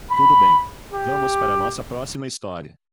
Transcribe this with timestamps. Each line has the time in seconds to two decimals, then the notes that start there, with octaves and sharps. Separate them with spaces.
0.11 B5
0.91 G4